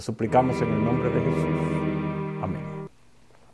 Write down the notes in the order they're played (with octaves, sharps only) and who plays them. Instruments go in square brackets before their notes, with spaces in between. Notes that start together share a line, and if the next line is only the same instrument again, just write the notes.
[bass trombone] E2 [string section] D#3 G3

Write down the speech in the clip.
suplicamos en el nombre de Jesús. Amén.